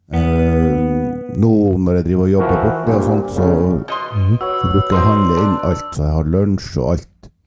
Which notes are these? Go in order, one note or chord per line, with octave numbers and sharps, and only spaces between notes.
B3
E3 F3 F#4 A#4
C2 G2 A#2
A#1 F2 G#2 C#3
B2 D#5 C6
F#4 B4 C#5 E6
C4 D4 D#4 C6
D4